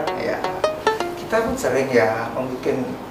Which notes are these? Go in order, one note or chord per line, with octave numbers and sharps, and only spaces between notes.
F#3
F#3
D#5
A4
F4